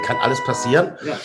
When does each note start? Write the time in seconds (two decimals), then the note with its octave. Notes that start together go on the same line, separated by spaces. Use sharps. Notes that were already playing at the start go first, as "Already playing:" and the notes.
Already playing: B4 B5
0.46 G#3 B3 D#4 F#4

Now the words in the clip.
Kann alles passieren.